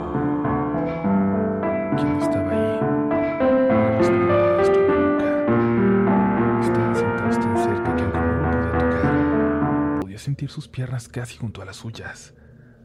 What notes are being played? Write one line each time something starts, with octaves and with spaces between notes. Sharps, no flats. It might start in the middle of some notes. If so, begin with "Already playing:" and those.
Already playing: D2 F3
D3
D2
E3
G2
A3
E4
D3
E4
A3
D3
E4
C4
A2
F3
D5
G4
D4
D5
A#2
G3
C2
A#2
F3
A#4
A#3
F4
E2
E2
E2
E2
D3
A3
D3